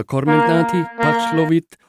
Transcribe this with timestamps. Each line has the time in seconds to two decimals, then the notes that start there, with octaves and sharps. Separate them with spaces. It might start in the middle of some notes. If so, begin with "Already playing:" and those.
0.27 A#3
0.99 A#3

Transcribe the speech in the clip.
Kormindnanti, Paxlovid